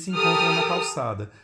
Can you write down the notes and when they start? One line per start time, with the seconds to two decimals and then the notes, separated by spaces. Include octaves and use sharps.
0.13 G4 A4 A#4 D#6 F6